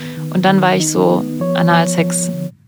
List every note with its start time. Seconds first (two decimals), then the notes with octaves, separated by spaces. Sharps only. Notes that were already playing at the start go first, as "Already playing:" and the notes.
Already playing: D#3 B3 B4
0.17 D#3
0.49 D#3
0.80 D#4
1.11 B3
1.40 F3 C#5
1.72 F3
2.01 F3
2.33 D3